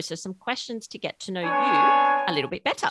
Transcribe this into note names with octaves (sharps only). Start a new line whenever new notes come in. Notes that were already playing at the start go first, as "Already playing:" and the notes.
B3 C4 D4 C#5 G#5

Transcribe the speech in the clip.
So some questions to get to know you a little bit better.